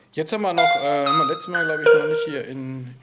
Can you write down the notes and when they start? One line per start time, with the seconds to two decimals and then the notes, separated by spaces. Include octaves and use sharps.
0.58 F5
1.06 D#6
1.55 F#6
1.86 A#4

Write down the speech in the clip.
Jetzt haben wir noch, äh, haben wir letztes Mal, glaube ich, noch nicht hier in,